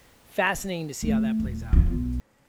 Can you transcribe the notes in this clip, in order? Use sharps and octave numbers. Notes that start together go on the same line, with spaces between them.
A3
D#1
F4
B1